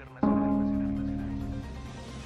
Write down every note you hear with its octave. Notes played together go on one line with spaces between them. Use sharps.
D#1 G#3 C#4